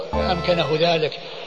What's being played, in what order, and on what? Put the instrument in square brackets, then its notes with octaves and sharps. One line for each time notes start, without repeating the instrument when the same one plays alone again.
[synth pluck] D2 [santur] C4 A5 [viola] A4 E5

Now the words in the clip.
أمكنه ذلك